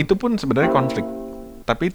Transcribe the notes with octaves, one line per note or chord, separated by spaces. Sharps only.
A#3 C#4 E4 G4 C5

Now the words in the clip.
Itu pun sebenarnya konflik. Tapi